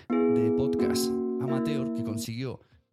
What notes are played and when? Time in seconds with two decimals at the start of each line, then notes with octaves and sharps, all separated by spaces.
0.10 B3 E4 G#4
0.79 A#3 C#4 F#4
1.48 A#3 E4 A#4 E5